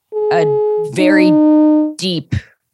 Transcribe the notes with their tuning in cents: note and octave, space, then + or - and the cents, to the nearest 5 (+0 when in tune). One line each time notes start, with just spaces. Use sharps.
G#4 +30
D#4 -35